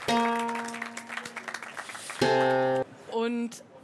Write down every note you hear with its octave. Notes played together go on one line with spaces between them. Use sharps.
A#3 A#4 A#5
C3 A4 G#5